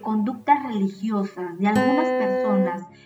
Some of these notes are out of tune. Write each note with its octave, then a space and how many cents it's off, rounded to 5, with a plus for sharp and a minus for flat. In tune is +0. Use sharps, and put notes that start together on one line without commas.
C4 -45